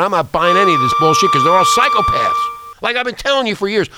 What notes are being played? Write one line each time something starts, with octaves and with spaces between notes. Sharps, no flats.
A#4 D6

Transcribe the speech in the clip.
I'm not buying any of this bullshit because they're all psychopaths. Like I've been telling you for years.